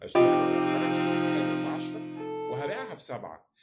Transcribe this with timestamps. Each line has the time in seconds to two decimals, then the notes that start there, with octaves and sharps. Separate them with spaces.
0.15 C3 F3 C4 D#4 F4 G4 D#5 D#6
2.16 A4